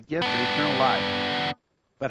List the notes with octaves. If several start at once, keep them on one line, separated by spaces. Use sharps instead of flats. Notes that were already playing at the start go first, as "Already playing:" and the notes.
B3 D4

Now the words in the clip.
gift of eternal life. But